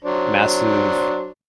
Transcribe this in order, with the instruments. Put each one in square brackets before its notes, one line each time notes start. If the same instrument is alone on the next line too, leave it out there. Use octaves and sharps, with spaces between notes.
[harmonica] F#3 D4 C5